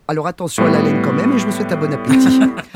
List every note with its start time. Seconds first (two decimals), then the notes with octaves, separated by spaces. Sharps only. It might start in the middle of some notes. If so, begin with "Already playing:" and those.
0.58 A2 G3 B3
2.07 C4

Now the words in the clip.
Alors attention à la laine quand même et je vous souhaite un bon appétit.